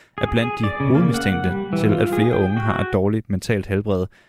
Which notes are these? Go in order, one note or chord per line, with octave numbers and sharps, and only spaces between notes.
G#4
G#4
D5
C#3
A#3
F#5
G3
E3
F4
G#4
G5
F#4